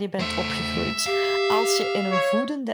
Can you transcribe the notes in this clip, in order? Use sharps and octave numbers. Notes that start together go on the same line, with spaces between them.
A3 C5 E5
G4 F5
C#5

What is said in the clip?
je bent opgegroeid. Als je in een voedende